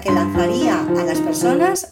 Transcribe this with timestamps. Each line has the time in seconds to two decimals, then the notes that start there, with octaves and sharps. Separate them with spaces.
0.08 G2 C6
0.35 F3
0.61 D#4
0.88 F3
1.14 D#4
1.41 F3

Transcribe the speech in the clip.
que lanzaría a las personas